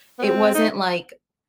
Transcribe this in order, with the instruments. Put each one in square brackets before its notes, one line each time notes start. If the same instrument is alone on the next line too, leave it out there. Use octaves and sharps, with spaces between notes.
[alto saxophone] B3
C4
D#4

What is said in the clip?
it wasn't like